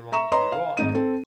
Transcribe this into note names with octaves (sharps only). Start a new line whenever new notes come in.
E5 A#5 C#6 E7
B4 C#5 D#5 A#5 C6
F5
G#1 G#2 D#4 D#7
C4 A4